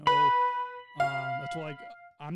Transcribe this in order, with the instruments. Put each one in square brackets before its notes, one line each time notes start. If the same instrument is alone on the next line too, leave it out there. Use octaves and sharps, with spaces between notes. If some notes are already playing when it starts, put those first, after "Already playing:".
[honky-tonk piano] B4 [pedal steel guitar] B5
[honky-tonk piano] F5